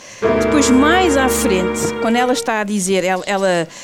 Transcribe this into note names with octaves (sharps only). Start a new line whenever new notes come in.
D2 G#2 B2 E4 A4 A#4 E5